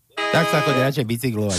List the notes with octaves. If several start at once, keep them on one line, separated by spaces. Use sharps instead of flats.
E4 G#4 D#5